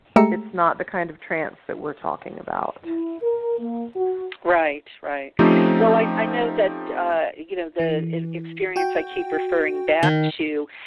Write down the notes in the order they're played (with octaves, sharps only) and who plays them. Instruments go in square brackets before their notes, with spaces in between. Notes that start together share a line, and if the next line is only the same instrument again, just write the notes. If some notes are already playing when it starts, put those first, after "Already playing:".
[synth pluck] G#3 A3 G4 A#5 E6 C#7
[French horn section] E4
A#4
A#3
F#4
[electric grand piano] F3 A3 C4 C#4 D#4 G4
[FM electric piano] E3
F#4 G5
[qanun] D#3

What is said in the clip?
It's not the kind of trance that we're talking about. Right, right. Well, I, I know that uh, you know the experience I keep referring back to.